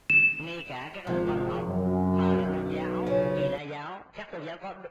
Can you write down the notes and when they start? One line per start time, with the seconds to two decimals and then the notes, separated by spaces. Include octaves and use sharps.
0.10 E7
1.07 G#1 C3 F3
1.64 F#2
2.35 B1
3.06 C#3 F3 C#4